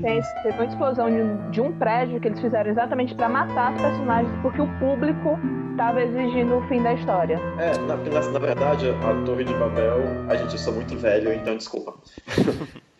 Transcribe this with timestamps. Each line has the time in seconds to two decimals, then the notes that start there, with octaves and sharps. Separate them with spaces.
0.08 E5
0.22 F5
0.36 F#5
0.50 A2 G5
0.95 A2
1.03 D5
1.10 D#5
1.39 E3
1.85 E3
2.30 A2
2.74 A2
3.19 A2 C#5
3.49 B4
3.64 A2
3.78 C5
4.09 F2
4.53 F2
4.99 E3
5.43 C3
5.88 E3 C5
6.18 B4
6.33 F2
6.42 C5
6.48 B4
6.78 E3 B4
7.07 B4
7.22 F2
7.37 C5
7.67 B2 C5
8.12 B2 C5
8.56 E2 B4
9.01 B2 C5
9.47 E2 C5
9.76 D5
9.91 B2
10.06 D#5
10.30 D#5
10.36 E2 D5
10.81 B2
11.26 A2 D#5